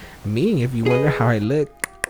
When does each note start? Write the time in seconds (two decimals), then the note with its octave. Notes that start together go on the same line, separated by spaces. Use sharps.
0.86 G#4
0.91 B4
0.95 D#5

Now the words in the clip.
Me if you wonder how i look